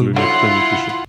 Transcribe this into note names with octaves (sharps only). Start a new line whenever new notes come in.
D3 F#3 E4 F4 F#5 C6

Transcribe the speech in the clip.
никто не пишет?